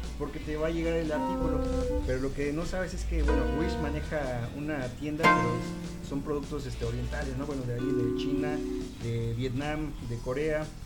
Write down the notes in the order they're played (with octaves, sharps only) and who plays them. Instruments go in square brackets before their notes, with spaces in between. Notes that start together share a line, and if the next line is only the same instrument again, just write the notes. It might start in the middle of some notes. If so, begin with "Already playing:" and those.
[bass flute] C4 [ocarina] A#5
[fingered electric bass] D1 C#2 [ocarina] B4
[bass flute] D4
[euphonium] A#3 [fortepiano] D#4 B4
[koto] F3 D#4 C5 F5
[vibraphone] C4 D4 F#4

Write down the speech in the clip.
porque te va a llegar el artículo, pero lo que no sabes es que, bueno, Wish maneja una tienda, pero es- son productos este, orientales, ¿no? Bueno, de allí de China, de Vietnam, de Corea,